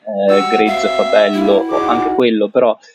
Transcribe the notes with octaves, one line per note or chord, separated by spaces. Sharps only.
G3 F#4 F#5 E6
C4 E5 F5
A#3 E4 G4
F#3 D#4 G#4 D6